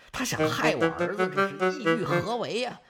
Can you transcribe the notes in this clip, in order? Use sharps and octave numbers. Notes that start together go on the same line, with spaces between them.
D#3
D#3
E3
F3
F#3
G3
F#3
E3
F3